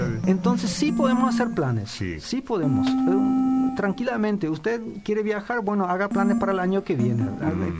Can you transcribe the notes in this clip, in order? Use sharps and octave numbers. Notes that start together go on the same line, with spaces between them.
F3
F#3
F#3
F3
A#3
C4
A#3
G#3
C4
D#4